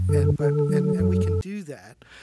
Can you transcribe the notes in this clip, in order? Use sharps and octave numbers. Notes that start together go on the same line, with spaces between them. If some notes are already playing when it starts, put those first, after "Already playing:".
Already playing: F#2
D3 A4
D3 A4
F#3
F#2